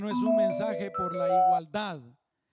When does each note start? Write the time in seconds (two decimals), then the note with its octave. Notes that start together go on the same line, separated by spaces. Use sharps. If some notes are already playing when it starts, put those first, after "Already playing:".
0.11 B3
0.26 E5
0.50 D5
0.69 B4
0.94 E6
1.14 C#5
1.29 F#5